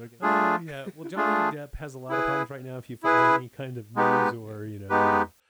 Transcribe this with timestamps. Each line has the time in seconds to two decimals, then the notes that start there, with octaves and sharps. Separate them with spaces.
0.22 A3 D4 F4 G#4
1.16 A3 D4 F4 G#4
2.09 E4 G#4 B4
3.03 E4 G#4 B4
3.96 G#3 B3 D#4 G4 B4
4.90 G#3 B3 D#4 G4 B4